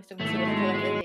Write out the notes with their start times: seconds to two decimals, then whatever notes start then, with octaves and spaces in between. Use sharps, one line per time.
0.20 G#2 D#3 F#3 A3 B3 E4
0.48 G#3
0.75 G#3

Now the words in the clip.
estoy muy segura todavía de